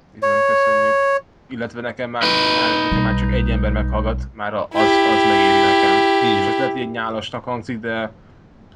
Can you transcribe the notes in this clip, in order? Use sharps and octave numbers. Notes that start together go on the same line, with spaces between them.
C#5
D#4 B4
B1 G3
E4 G4